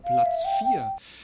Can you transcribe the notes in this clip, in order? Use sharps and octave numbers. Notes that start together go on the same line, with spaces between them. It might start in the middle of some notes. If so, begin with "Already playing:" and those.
F5
E5
G5
G5